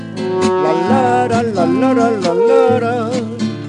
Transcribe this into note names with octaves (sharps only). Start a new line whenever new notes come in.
F#3
C4
A#4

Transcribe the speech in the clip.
La lara, la lara, la lara.